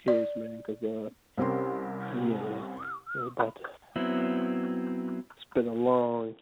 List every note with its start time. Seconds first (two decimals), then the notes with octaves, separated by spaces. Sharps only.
0.08 D5
1.37 C2 C4 C#4 G4 A#4 C6
3.96 F#3 B3 C4 E4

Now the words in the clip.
kids, man. Because uh, yeah, we're about to. It's been a long,